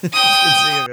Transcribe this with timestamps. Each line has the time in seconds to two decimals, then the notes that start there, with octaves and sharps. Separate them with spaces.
0.13 G5 D#6